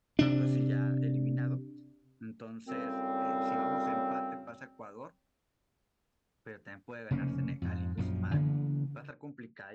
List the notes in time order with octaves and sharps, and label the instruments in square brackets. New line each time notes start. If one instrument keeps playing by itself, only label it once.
[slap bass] C3 D4
[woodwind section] F#2 A2 C#3 G3 C4
[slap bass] F1 C#3 A#3 C#4
F2 G#2
A#1 F#2 F3
C#3 E3 A#3 B3